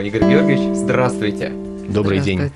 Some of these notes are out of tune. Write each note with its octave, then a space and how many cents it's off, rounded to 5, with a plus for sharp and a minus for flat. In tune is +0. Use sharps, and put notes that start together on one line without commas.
G3 +0 E4 +15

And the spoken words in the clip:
Игорь Георгиевич, здравствуйте. Добрый день.